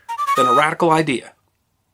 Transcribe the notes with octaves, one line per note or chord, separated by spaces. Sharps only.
A#5
D6
C#6
D#6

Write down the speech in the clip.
than a radical idea.